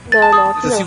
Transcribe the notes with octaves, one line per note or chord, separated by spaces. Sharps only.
A6
A5
D#6